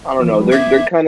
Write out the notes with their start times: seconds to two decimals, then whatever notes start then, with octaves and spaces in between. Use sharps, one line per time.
0.19 E3 F3 C4
0.39 F3 G3 B4
0.52 B3 E5 D6 G#6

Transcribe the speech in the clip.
I don't know. They're they're kind